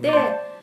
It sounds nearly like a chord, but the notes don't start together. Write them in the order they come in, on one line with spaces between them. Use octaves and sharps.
D5 C5 A5